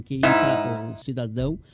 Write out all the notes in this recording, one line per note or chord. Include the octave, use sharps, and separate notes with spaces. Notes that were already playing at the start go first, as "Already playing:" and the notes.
G#2 D#4 E4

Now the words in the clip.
que ir para o cidadão